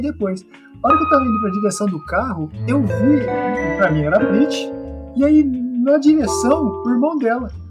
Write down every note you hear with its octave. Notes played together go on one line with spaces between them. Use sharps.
D#6
A2
B4 C5
B3 D4 F#5
F3 D4 E4 B6
C#4 A#4 C5 D#5
F4 G4 E5 A5 B5 D6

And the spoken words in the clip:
depois. A hora que eu tava indo pra direção do carro, eu vi, pra mim era a Prit, e aí na direção, o irmão dela.